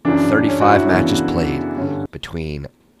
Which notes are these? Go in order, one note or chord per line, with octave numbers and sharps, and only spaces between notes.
F#2 C#3 E3 D4
C#4
F#4
E4
D4
C#4
F#2 C#3 E3 B3
G2 D3 C#4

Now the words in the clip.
35 matches played between